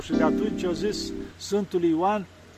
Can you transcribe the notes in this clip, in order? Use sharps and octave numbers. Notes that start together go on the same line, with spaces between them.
G3 A#3 C4 D4 E4 G4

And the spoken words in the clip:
Și de atunci au zis Sfântul Ioan,